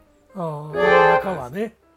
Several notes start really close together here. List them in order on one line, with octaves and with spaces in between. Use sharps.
G#4 D5 A4 G5 C5